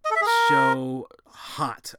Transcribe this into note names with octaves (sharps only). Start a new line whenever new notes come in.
D#5
A4
E5
G#4
A#4